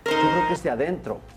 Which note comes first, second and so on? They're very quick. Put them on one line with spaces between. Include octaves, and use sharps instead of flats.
A#4 C5 D#4